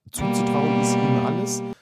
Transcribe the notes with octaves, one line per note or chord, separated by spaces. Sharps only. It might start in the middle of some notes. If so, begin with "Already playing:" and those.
B2 G3 A#3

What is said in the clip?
Zuzutrauen ist ihnen alles.